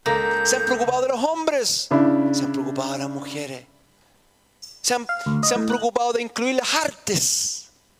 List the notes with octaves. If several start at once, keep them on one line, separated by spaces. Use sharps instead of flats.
C#2 A#3 A4 G6
C#3 D4 E4
F5
D2
D#5
A2
F#6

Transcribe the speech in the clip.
se han preocupado de los hombres, se han preocupado de las mujeres se han, preocupado de incluir las artes,